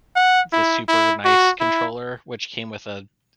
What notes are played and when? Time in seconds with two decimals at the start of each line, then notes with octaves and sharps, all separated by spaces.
0.16 F#5
0.52 E4
0.88 E4
1.25 F#4
1.60 E4